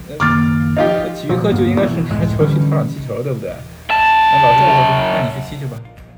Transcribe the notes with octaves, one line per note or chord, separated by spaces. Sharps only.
F#1 D#3 A#3 D6 F6 A6
D#4 F4 G4
A#2 F3 F#3
D2 G2 A#3 B3
B2 E3
F#1 C#2 A2 G#3
D3 E3 G3 C#4
F#2 A5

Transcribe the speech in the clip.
那嗯那体育课就应该是拿着球去操场踢球，对不对？那老师就会说，那你去踢去吧。